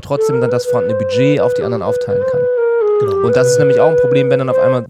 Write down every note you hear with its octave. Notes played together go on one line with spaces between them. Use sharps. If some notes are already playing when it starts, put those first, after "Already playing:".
A4
A#4
B4
B4
C5
B4
B4
G4
B4
B4
C5
B4
A#4
G#4
G4
B4
C5